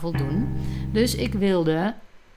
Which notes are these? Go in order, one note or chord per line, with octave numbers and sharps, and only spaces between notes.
C2 D#3